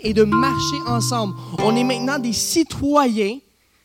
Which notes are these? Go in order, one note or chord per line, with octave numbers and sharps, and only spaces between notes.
E2 D3
E4 C6 F6
B2 C#4
D3 G3 C5 C#6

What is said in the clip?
et de marcher ensemble. On est maintenant des citoyens